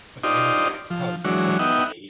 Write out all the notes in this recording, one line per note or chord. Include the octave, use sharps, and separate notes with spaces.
D#4 F4 G4 C5 D5 D#5
F3
E3 F#3 G#3 D4 F#4 C#5
B3 D#4 D#5 E5 F#5 G5